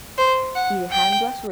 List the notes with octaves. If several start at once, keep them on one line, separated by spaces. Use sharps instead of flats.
C5
F#5
G5